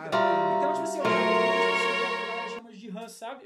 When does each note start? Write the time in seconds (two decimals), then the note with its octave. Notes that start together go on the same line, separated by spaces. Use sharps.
0.12 G3 F4 F#4 E5 F5 A#5
1.05 F#3 A3 F4 A#4 C#5 C6